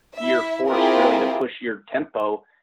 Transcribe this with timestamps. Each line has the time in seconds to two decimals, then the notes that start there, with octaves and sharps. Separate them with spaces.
0.18 E4 E5
0.68 C4 E4 F4 G4 G#4 A#4